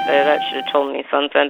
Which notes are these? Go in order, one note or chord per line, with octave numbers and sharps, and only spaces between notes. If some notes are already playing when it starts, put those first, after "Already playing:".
Already playing: G5